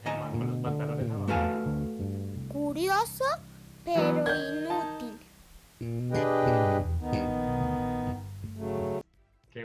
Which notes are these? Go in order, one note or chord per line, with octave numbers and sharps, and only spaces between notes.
D2 D#5 G#5 A#5
A3 F#4 A4 B4 F5 G#5
E3 F#3 B3
D#3 G6 G#6
D#4 A5
D4 G4 G#4 B4 D#5 G5
D#3 B3 D#4
C#3 F#3 A3